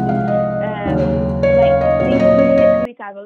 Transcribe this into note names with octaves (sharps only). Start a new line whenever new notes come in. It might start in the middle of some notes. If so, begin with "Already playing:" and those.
Already playing: C2 C3 F3 G#3 F#5
F5
D#5
D#2 C#3 F#3 C#4
C#5
F5
D#5
A#2 F#3 C4 C#5
C#5
D#5
C#5
D#5